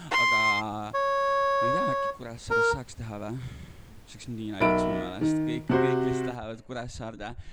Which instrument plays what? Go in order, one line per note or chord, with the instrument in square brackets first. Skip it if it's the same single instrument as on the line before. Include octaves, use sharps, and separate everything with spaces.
[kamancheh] C6
[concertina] C#5
A#4
[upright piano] B1 A#4 E5 B5 D7
D#3
C3 F#4 C5